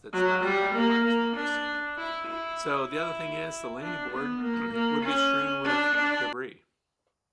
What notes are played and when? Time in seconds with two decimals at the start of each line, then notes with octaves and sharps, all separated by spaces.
0.13 F#3
0.44 G3
0.75 A#3
1.05 A#3
1.36 D4
1.98 E4
2.27 E4
2.89 E4
3.82 D4
4.11 B3
4.42 A#3
4.72 A#3
5.04 C#4
5.64 D4
5.95 D4